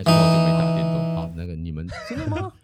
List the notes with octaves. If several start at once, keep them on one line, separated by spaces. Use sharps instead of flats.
E3 D#4